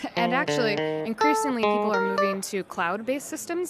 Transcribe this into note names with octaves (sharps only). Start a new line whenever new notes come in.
F3
D3
D#3
A4
G#3
A#4
D5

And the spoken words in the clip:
and actually, increasingly, people are moving to cloud based systems.